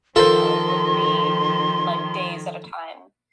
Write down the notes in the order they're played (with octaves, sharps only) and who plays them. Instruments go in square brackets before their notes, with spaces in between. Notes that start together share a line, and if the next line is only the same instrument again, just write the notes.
[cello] D#3 F3 [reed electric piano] F4 A#4 C5 [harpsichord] A4 [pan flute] C6